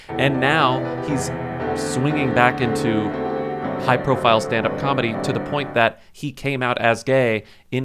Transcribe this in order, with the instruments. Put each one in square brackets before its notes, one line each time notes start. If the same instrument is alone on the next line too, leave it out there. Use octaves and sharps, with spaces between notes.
[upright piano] E1 E2 C3 E3 A4
E5
D5
C5
E1 E2 C3 E3 E5
D5
B4
G4
E1 E2 C3 E3
E2 D3 A3 C4 G4
E2 D3 A3 C4 G4
E2 D3 A3 C4
E4
E4
E2 D3 A3 C4 F#4
G4
F#4
G4
A1 G2 D3 F#3 C4 E5
D5
A1 G2 D3 F#3 C4 C5
A4
A1 G2 D3 F#3 C4 B4
D5
E5
A1 G2 D3 F#3 C4 D5